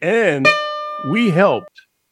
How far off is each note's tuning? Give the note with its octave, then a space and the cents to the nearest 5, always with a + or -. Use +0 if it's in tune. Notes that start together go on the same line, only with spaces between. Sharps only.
D5 +35